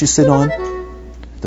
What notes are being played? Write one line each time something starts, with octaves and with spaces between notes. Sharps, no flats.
C5
A#4
A4
E5
F#4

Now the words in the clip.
you sit on, the